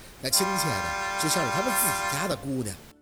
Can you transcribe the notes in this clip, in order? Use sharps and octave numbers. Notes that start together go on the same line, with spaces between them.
G3 F4